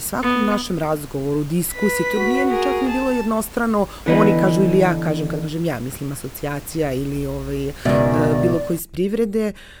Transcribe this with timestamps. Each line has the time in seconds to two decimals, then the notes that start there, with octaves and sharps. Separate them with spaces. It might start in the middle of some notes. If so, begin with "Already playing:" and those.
0.22 B3
1.74 B4 B6
2.17 F#4
2.49 G#4 A#4
2.89 A5
4.06 D3 E3 B3 D#4 B4
7.85 C#2 G#2 B2 D#3 D5 E5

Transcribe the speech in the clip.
svakom našem razgovoru, diskusiji, to nije čak ni bilo jednostrano, oni kažu ili ja kažem, kad kažem ja, mislim asocijacija ili ovaj, bilo koji iz privrede,